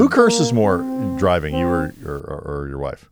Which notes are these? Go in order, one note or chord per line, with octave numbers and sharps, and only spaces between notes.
A#3
C4
C4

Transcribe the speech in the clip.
Who curses more driving, you or, or, or your wife?